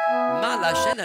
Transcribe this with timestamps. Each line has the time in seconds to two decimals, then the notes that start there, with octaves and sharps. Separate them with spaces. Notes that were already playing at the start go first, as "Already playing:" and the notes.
Already playing: E5 G#5
0.09 B3
0.28 E4
0.47 E4
0.65 F2 C5 E5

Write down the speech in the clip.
ma la cena